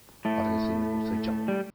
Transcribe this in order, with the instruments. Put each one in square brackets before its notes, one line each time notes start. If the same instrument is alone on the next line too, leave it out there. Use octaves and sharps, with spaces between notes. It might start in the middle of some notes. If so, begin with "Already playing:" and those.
[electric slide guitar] A2 A3
G3